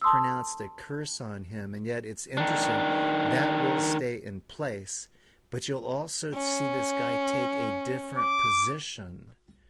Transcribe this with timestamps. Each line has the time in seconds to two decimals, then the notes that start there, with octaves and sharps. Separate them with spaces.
0.02 A5 C6 D#6 E6
2.37 D#3 D4
6.34 C#4
8.18 D6